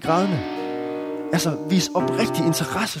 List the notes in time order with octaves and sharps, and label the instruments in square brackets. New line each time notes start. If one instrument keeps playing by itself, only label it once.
[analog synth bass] D4 [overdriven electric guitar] D#4 F#4
[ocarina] A#4
[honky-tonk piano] C3 [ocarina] F4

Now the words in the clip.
grædende. Altså, vis oprigtig interesse